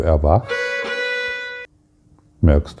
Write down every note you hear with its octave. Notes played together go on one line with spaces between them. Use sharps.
B4 C#5
B4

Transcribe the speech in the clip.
erwachst, merkst